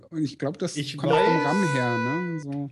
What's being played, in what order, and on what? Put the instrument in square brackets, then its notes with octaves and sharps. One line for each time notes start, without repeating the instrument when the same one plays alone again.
[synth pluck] A#4 A5 [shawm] B4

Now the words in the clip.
und ich glaube, das Ich kommt weiß. vom RAM her, ne? So.